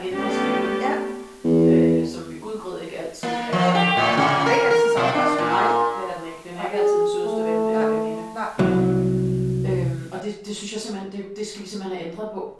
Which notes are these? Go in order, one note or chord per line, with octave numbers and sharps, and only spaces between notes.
A3 B3 C#4 D4 G4
E2
A#3
F3
G4
A2
C3
A#4
A#4
B2
D4
A#2
G#4
A3
C2 F#3